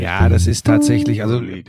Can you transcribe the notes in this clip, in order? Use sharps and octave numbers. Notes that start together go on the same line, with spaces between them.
F2
D4